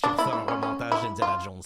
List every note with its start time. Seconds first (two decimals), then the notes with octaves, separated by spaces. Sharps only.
0.04 D4
0.19 E4
0.33 E4
0.48 C#4
0.63 C#4
0.92 E4
1.22 F4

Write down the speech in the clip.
qu'il refait un remontage d'Indiana Jones.